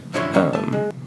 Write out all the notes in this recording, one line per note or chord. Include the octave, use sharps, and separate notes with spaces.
F#2 D3 F3 E4 C#5 C6
D#3 A#3 C#4
A3 A5
G#3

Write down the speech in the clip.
Um,